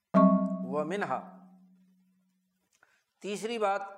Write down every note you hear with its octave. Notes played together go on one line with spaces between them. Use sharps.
F#3 G3 C4 D#5 C#6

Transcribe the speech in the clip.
و منہا تیسری بات